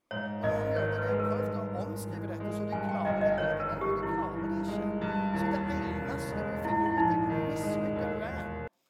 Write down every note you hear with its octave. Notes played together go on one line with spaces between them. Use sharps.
G#2 C#5
G#1 D#5
D#3 C#5
C#5
B4
G#3
A#4
G2
G#1
E3
G#3
G2 G#5
G5
G1 D#5
D#5
D#3 C#5
A#4
G1
G4
E3 E4
G2
G#3
G2
D#2 E4
E1
C#3
G#3
G#2 E4
E4
A#1 D#4
D#3
G#3
D#2
E1